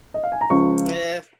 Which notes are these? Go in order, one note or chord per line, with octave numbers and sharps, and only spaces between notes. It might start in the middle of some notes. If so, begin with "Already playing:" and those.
D#5
F5
G#5
A#5
C#2 C#3 F3 C#6